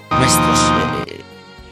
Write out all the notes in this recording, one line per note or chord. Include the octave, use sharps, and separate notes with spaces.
D#2 B2 F3 D#4 G5 D#6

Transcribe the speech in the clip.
nuestros eh,